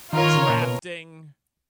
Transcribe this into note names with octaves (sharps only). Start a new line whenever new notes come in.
D#3 F4 A#4 C#5
D#3
C#3
A#2
B2